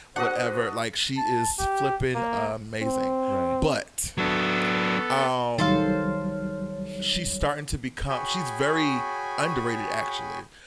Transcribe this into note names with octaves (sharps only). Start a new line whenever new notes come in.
D4 F#4 C5 D#5 F#5
A5
G4
A#3
C4
F#3 B3 D4 A4
C2 D#3 F#3 G3 A4 C5 C#5 F5
F#4 G#4 C#5 G5 G#5 B5